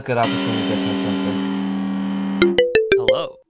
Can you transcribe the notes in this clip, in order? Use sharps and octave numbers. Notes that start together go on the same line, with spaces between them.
G3 C#4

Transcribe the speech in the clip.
good opportunity to test something. Hello.